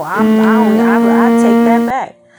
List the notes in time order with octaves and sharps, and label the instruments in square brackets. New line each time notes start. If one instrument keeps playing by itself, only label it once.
[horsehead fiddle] A3
A#3